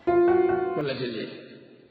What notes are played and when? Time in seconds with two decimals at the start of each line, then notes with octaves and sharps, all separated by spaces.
0.07 F4
0.28 F#4
0.49 F#4